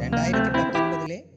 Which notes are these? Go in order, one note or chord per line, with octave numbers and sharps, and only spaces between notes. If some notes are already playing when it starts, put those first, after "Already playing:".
Already playing: D2 C3 F3
A#3
A3 C4
C4 E4
E4 G4